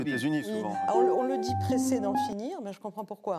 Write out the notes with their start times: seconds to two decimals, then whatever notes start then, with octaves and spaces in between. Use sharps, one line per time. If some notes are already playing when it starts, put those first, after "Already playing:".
0.06 A6
0.54 F#3
0.74 G5
0.94 F#4
1.20 G5
1.49 G2
1.70 C4
1.85 C4
2.15 G#5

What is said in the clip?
États-Unis souvent. On, le- on le dit pressé d'en finir, mais je comprends pourquoi.